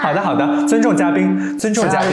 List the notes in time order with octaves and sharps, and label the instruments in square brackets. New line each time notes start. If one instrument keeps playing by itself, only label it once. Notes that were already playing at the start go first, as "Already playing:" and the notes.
[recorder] D4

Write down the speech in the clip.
好的好的，尊重嘉宾，尊重嘉宾。